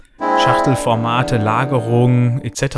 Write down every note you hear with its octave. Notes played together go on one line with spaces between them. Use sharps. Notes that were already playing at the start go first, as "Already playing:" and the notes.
A#2 G#3 A#3 C4 D4 E4
E2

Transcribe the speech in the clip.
Schachtelformate, Lagerung etc.